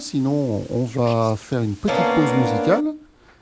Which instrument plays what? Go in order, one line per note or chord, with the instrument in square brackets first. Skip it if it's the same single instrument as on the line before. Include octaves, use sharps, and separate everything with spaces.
[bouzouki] A#3 B3 C#4 D4